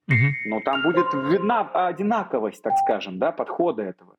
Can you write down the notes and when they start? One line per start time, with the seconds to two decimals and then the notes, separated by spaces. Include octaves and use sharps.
0.11 A#6 C7 C#7
0.73 F6 F7
0.94 C5 C6
2.70 G5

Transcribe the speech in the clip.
Угу. Но там будет видна одинаковость, так скажем, да, подхода этого.